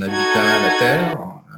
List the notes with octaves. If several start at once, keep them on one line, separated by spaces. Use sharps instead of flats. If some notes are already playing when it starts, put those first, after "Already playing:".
D#4 F#4 A4 G#6
G#6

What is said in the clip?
habitat, la Terre.